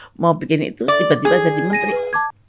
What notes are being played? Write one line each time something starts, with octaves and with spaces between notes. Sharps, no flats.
D5
G#4 G#6
G#5 A#6 D#7
B4
A5 D6 G#6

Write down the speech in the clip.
mau bikin itu, tiba-tiba jadi menteri.